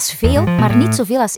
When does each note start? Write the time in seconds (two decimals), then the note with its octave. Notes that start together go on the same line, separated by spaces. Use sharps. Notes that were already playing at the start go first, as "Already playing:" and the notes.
0.24 E2
0.36 G#2
0.47 F3
0.59 B2
0.70 A2